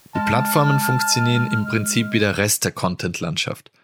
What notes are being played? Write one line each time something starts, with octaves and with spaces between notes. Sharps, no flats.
G#3 A5 F6